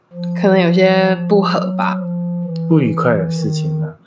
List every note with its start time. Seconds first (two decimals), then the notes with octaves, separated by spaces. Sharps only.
0.13 F3
1.51 F#3
1.97 F3
2.44 E3
3.36 D#3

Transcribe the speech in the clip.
可能有些不合吧。不愉快的事情呢、啊？